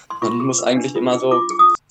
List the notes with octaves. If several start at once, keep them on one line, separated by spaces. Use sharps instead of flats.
C6
F4 C#6
G#4
B4
D4
F4
G#4
F4 D6
G#4
D#6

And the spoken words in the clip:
Man muss eigentlich immer so